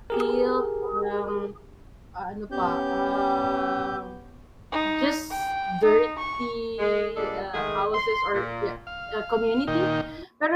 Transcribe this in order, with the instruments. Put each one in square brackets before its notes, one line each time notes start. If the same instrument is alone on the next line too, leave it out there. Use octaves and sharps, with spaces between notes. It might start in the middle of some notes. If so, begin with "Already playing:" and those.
[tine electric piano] G4 G#4 A#4
[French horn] B3 [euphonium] C#4 [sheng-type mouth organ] G4 G6
[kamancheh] D#4
G5
D#4
C#6
[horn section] G#3
A#2 G3 G#3 D4 A4
D#3 G#3 A3 G#4
C6
A#2
[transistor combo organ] F5
A#2 D#3 D#4 G5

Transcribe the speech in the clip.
Field, um, ano pa, um, just dirty uh, houses or yeah, uh, community. Pero